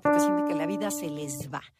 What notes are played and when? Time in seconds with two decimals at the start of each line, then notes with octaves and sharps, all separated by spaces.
0.05 D4